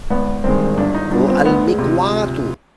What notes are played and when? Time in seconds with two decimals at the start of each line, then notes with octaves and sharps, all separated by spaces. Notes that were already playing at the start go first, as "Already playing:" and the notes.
0.10 G#1 B3
0.44 G2 D#3 G#3 C4
0.78 G1 D4
0.95 D#4
1.11 G2 F3 B3 D4
1.28 C4
1.45 D2 B3
1.68 G#3
1.79 C3 F3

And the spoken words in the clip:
Or al mikwatu